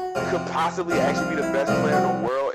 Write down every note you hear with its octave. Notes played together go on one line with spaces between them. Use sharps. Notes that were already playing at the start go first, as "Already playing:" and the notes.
Already playing: F#4
F2 C3 F3
C2 C3 F3 F4
F4
E4
C2 C3 F3 F4
F#4